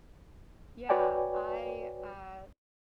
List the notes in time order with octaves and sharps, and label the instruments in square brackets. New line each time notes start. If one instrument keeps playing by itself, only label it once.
[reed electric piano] F#4 B4 C#5 D5 G5 G#5